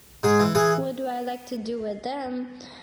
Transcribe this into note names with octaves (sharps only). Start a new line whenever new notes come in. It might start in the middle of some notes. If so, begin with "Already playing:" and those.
G#2 G#4
E3
E3 G#4